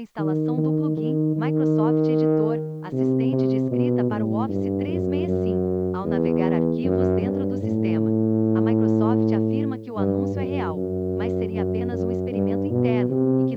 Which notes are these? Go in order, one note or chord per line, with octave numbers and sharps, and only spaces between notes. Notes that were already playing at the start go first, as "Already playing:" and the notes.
D#3
D#3
D#3
D#3
C3
C3
B2
A2
G2
F#2
F#2
E2
F#2
G2
A2
G2
F#2
F#2
F#2
F#2
G2
B2
C3